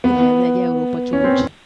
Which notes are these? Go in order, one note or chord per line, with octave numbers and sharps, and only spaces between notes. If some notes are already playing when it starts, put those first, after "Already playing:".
B3
C#4
C4